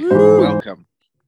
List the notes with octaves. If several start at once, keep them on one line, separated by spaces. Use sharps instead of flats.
G#2 E3 C5
C5